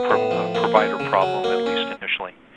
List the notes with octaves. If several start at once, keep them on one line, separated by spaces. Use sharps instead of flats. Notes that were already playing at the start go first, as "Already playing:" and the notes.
Already playing: B3
A2
F3
A#3
C#4
C#3
F#3
A#3
C#4